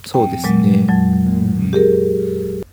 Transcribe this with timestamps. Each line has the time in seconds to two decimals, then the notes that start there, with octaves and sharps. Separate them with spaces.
0.14 G5
0.44 A#2 F#3 G#3
0.88 F2 F#3
1.73 G4 G#4 A#4